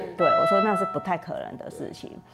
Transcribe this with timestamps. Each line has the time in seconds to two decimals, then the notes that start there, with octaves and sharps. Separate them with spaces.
0.20 E5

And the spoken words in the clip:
对，我说那是不太可能的事情，